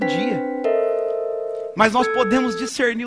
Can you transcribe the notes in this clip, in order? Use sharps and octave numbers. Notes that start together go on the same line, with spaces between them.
C4 D4 B4 C5 G5 B6
A4 A#4 C5 D#5 E5
A4 E6 G#6 C#7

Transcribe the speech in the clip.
dia. Mas nós podemos discernir